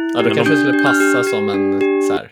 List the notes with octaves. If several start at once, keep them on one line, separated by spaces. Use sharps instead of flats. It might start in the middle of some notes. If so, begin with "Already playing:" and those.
Already playing: E4
G4
D4 G6
G4
G6
F6
G4
G4
D4
G4